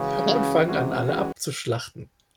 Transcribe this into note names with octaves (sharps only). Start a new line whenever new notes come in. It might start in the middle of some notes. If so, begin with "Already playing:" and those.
Already playing: C#3 E3 G#3 C#4 F#4
E3 G#3 C#4 F#4
C3 E3 G#3 C#4 F#4
E3 G#3 C#4 F#4